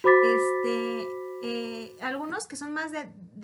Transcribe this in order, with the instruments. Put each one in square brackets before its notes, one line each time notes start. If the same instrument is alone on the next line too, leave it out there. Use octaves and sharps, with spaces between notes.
[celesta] F#4 C5 B5 D6 A6 B6